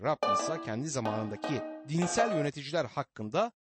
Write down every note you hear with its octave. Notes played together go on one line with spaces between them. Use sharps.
D5
E4
D#4
D#4
F3
D#5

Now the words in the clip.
Rab İsa kendi zamanındaki dinsel yöneticiler hakkında